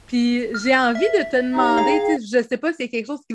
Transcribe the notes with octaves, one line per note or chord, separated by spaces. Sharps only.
F6
E5
D#4 G4 C#5 A#5
G#4 F5 G5